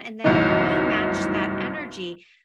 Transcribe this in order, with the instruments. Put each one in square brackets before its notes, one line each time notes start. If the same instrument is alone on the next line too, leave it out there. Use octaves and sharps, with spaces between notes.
[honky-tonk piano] G1 C2 F#2 A2 E3 D#4